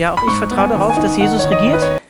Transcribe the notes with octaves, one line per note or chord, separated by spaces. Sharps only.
B5
G#2 C#6
B3
G#5
D#3
G#5
D#4
D#3 F#5
D#3 C#5
D#5
D#3
B4
C#5